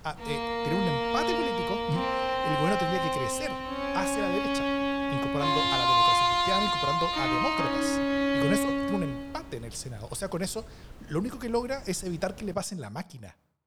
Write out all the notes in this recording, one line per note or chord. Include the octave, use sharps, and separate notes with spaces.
A#3
C4
C#4
F4
D#4
C#4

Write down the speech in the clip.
eh, tener un empate político, el gobierno tendría que crecer hacia la derecha, incorporando a la democracia cristiana, incorporando a demócratas. Y con eso tiene un empate en el Senado. O sea, con eso lo único que logra es evitar que le pasen la máquina.